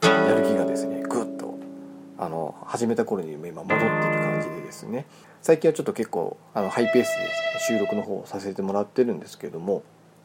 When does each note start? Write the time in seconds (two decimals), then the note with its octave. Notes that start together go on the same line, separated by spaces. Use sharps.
0.02 G3 C#4 E4 F#4 G#4 A4
3.70 D#3 F3 G#3 D4
6.64 E5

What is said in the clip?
やる気がですねグッとあの始めた頃に今戻っている感じでですね。最近はちょっと結構あのハイペースでです、ね、収録の方をさせてもらってるんですけども